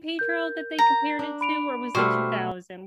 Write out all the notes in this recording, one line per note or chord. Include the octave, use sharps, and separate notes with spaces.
A#4 G6
A#5
D4
B5 D7 F7
B2 G3 A3 C5 C#6 F6